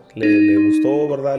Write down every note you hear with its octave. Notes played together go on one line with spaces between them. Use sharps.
D#4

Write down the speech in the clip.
Le, gustó, ¿verdad?